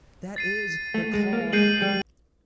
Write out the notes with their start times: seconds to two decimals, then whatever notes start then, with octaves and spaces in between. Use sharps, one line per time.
0.36 A6 C7 D#7
0.94 A3
1.14 G#3
1.33 A#3
1.53 G#3 G6 C7 D#7 F#7
1.82 G3